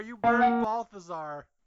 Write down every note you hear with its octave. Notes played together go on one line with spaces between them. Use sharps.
A#3 F5
F#5